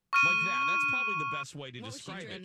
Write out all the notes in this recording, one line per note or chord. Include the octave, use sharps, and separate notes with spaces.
C#6 F6 D#7